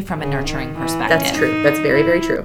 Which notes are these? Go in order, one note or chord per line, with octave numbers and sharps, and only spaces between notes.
C#3
D#3
E3
C#4
D#4
E4